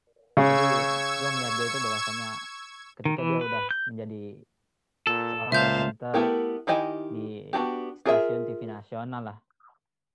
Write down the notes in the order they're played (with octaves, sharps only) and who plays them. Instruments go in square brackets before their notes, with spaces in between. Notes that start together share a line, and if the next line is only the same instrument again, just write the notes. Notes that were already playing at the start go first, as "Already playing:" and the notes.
[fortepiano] C#3 [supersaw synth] C#6 E6 G#6
[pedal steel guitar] D#3
E3
B4
G6
[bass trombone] A#2 [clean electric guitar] A4
[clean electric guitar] C#2 [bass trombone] A#2 [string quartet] C5 F5 A5 [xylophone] E5 G6
[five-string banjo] A3 B3 E4 G4 A#4
D#3 E4 G4 D#5 G#5
B3 D4 F#4 G4
F4 G#4 A#4 D5 E5